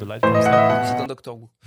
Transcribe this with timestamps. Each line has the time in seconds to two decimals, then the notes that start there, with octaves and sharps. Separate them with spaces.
0.23 A2 E3 C5
0.34 D#5
0.46 F#5
0.53 D#5
0.58 E5
0.70 B2 F#5